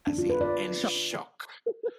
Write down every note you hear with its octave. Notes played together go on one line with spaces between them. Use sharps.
D4
F4
B4
D5